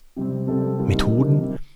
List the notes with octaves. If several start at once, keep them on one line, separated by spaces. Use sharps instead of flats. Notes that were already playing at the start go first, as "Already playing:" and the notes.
C3 G3 C4 G4
C3 G3 C4 A4
C3 G3 A#3 F4
D#4
C3 G3 A#3 D4
D#4
C3 G3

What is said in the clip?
Methoden,